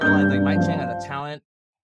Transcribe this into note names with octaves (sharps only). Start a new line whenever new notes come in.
G2 G6
G2
F3